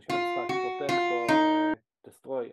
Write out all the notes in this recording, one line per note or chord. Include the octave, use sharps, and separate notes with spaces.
F4
F#4
F4
D#4